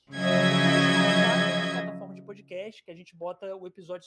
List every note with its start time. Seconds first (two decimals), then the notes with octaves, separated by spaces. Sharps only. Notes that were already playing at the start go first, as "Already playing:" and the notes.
0.14 C#3 F3 F#3 D#5 E5 G#6